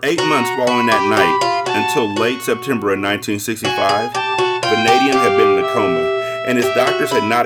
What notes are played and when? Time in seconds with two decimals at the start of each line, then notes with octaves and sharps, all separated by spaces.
0.17 F#4 A#5
0.67 F#4 B5
0.92 G4
1.16 G4 B5
1.41 F4
1.66 F#4 A5
2.16 F#4
3.64 F#4 G#5
3.89 G#4
4.13 G4 A5
4.38 F#4
4.63 F4 G5
4.88 G4
5.12 G4 F5
5.62 E5
6.62 G4 E5
6.87 F#4
7.11 E4